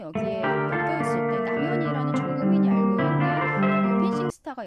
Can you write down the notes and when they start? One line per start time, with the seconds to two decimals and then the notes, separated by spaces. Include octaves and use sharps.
0.15 A3
0.43 D3 G4 A#4
0.72 D3 F4 A4
1.00 A3 A#3
1.29 A3
1.57 D3
1.85 D3
2.14 D3 C4
2.42 G3
2.71 A#3
2.99 D3 C4 E4
3.20 D4 F4
3.28 D3
3.37 A#4
3.41 A4 C5
3.57 G3
3.63 C5 E5
3.84 A#3
4.12 D3